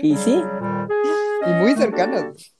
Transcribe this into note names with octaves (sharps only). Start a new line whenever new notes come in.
C#3 F#3 G3
F2 A#2 D#3 G3
G#4
C#4 D#5
D#3 A3
G3 A#3 D4 F#4 A4